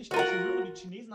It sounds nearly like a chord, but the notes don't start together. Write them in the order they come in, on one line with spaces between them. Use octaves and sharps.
F#4 F4 A#4 F#5